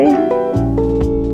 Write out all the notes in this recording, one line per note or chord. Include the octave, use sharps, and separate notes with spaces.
F#4 E5 G5